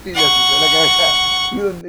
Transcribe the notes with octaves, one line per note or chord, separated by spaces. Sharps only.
F#5 C#6